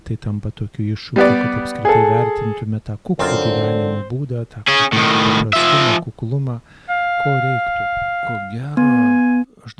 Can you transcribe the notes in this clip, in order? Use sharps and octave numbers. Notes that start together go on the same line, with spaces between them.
G3 B3 D5
G#4 A4
F#2 D3 C4 F4
C#4 G#4
A2 D#3
F3 E5
F5
B3 G#5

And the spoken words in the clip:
tai tampa tokiu iššūkiu, kad apskritai vertintume tą kuklų gyvenimo būdą, tą paprastumą, kuklumą, ko reiktų. Ko gero, aš